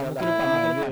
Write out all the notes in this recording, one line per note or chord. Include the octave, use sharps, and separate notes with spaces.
E4